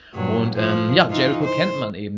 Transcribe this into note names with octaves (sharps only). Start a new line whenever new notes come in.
G2 A#2 F#3
F3
E3 D#4 F4
C5